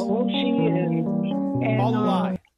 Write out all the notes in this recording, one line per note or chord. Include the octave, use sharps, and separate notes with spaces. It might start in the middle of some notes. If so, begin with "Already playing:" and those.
Already playing: A#3
G3
C#4
E3
A#3
G3
C#4
B2
B3
F#3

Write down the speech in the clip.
Pelosi and and all a lie.